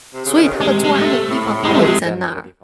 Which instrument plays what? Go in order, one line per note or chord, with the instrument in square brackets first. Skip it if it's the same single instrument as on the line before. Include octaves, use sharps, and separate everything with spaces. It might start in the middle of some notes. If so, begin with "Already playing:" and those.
[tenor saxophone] C3
C#3
D#3
C#3
C3
[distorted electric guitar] G#3
G#3
A3
[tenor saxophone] A2
A2
A2
[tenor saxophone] C3 [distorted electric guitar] G#3
[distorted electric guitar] A3
G#3